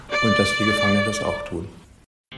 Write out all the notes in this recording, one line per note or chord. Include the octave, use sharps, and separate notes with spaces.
D5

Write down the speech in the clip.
und dass die Gefangenen das auch tun.